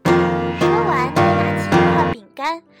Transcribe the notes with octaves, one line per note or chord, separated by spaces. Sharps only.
F2 D#3 A#3 F4
D#3 A#3 F4
G2 D#3 A#3 F4
F2 D#3 A#3 F4